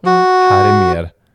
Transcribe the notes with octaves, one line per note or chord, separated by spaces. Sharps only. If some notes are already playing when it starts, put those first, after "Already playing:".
F#4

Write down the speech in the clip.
Mm. Här är mer